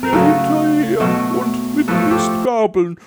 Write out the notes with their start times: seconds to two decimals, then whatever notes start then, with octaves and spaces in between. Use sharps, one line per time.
0.03 A#4
0.13 C#3 F#3 A3 A4 B4
1.00 B2 F#3 A3
1.88 A2 F3 A3 A4 B4
2.11 G4 A4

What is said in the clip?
mir hinterher und mit Mistgabeln